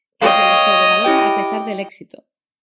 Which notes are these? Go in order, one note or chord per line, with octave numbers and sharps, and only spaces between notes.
C#5 D#5 F5 G5
E4 G4 G5